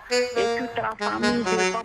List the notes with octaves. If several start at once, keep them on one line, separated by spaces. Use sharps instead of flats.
B3
A#3
G#3
G#3
F#3
F#3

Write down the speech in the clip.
o, e tutra fami de po